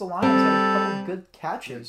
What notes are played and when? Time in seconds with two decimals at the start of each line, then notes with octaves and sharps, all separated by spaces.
0.22 G3 C4 A4